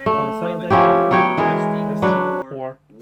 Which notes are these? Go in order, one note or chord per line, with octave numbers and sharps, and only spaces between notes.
A3
F3 C#4 E4 G4
F#3 B3 C#5 G5
E3 G#3 G#4 A#4
F#3 D4 B4